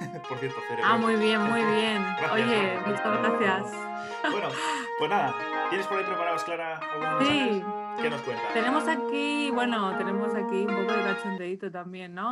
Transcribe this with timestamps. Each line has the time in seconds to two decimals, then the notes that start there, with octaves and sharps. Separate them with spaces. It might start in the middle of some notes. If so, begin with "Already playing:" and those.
Already playing: F4
0.24 G#4 G#5
0.37 A#4 A#5
0.49 G#4 G#5
0.82 G#4 G#5
1.01 F4 F5
1.21 A#4 A#5
1.40 G#4 G#5
1.59 F4 F5
1.78 G#5
1.87 F5
1.95 G#4 G#5
2.17 A#4 A#5
2.37 G#4 G#5
2.56 F4 F5
2.75 D#4 D#5
2.86 D#5
2.94 C4 C5
3.14 A#3 A#4
3.34 G#3 G#4
3.72 F4 F5
4.11 A#4 A#5
4.30 A#4 A#5
4.50 A#4 A#5
5.27 G#4 G#5
5.39 D#4 D#5
5.53 C4 C5
5.65 C4 C5
5.78 D#4 D#5
5.92 G#4 G#5
6.81 D#4 D#5
7.01 C4 C5
7.20 G#3 G#4
7.98 A#3 A#4
8.11 A#4 A#5
8.23 G#4 G#5
8.37 F4 F5
8.49 D#4 D#5
8.62 C4 C5
8.75 A#3 A#4
9.53 G#3 G#4
9.92 A#3 A#4
10.68 F4 F5
10.88 G#4 G#5
11.01 G#5
11.07 A#4 A#5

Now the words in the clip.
Por cierto, cerebro. Ah, muy bien, muy bien. Oye, muchas gracias. Bueno, pues nada, ¿tienes por ahí preparados, Clara, algunos mensajes? Sí. ¿Qué nos cuentas? Tenemos aquí, bueno, tenemos aquí un poco de cachondeito también, ¿no?